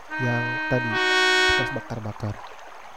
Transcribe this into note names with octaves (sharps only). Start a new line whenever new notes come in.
D#4
F#4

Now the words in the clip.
yang tadi bekas bakar-bakar